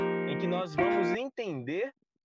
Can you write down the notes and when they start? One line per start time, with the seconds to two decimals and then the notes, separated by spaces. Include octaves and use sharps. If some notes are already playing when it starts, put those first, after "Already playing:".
Already playing: F3 A#3 D#4 G4 A#4
0.78 A#3 D#4 F4 G4